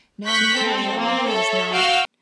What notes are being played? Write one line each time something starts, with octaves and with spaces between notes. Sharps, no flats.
C#6 F#6 G6 B6
C4 A4
A#3 C4
A4 C#5 E5
F#4 F5 E6 F6 G6 D7